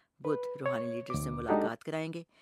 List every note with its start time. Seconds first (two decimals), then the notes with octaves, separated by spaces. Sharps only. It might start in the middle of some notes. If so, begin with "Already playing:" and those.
0.25 B4
0.66 C#5
1.10 D2 D6
1.49 G#3 D4 D#4 F#4 G4 A4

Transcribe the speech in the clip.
بدھ روحانی لیڈر سے ملاقات کرائیں گے۔